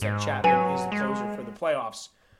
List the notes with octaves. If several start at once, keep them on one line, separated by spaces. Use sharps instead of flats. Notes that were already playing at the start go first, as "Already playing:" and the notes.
G#2
F#3 B4 G#5
G#3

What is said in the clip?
that Chapman is the closer for the playoffs.